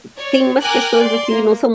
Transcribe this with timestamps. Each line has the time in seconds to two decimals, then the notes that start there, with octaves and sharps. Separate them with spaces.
0.17 C#5 D5
0.60 A#4 G5 G#5 D6 F#6
0.97 D5 C6
1.31 A#3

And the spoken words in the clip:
Tem umas pessoas assim que não são